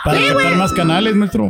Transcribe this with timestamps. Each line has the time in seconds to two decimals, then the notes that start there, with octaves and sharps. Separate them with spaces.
0.11 C#3 E6
0.70 C2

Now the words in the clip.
Para Sí, captar más canales, maestro.